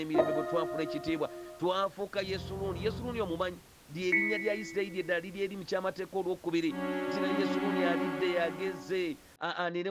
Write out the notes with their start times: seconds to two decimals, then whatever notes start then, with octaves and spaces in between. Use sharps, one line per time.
0.14 F4 D#5
2.18 C2 F2
4.12 E4 B6 C#7
6.69 F#3 C#4 D4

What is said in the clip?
emirembe bwe twanfuna ekitiibwa twafuuka yesu lundi. Yesu lundi omumanyi lyerinnya lya isirayiri eddala liri eri mu kyamateeka olwokubiri nti naye yesu luuni alidde yageze anene